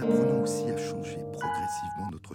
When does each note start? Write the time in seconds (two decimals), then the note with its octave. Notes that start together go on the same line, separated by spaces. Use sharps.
0.02 G#2 D3 A#3
1.41 G#5 B5 F#6